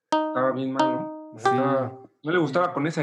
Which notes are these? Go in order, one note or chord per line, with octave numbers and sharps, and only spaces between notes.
D#4
D#4
G4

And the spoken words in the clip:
estaba bien mal, ¿no? no le gustaba con esa.